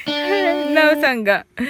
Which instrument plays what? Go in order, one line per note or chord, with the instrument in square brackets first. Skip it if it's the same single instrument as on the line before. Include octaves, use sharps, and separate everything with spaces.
[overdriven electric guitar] D4